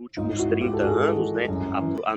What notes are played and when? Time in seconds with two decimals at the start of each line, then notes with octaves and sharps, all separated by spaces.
0.17 G#2 D#4 F4
0.39 E4 F#4
0.50 G#2
0.61 F4 G4
0.73 A4
0.82 G#2 F#4 G#4
1.16 E3
1.48 F#2
1.81 E3